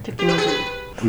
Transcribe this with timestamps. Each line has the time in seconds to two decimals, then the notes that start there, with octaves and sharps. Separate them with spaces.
0.19 G4
0.28 B4
0.38 G#4
0.48 B4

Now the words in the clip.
気まずい